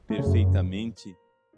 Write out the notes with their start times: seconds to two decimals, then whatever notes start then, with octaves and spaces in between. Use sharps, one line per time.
0.10 A3
0.18 C#3
0.26 F#2